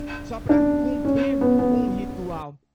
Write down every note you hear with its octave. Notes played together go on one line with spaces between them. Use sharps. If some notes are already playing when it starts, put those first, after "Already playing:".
Already playing: D4
D4
C#4
B3
B3